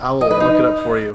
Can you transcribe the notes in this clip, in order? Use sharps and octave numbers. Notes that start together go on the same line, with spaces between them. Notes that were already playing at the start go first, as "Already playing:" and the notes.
D#5
B4
D#4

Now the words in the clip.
I will look it up for you.